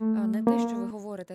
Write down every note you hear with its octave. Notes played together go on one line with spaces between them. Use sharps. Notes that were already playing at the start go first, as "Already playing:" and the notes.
Already playing: A3
A#3